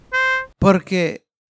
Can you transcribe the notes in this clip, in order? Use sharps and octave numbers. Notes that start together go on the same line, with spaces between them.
C5